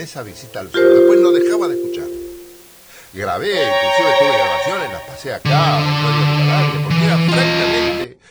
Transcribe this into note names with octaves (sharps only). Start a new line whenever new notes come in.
F4 G4 A#4 C5
C#5 G5 A#5
D3
E3
F4 D#5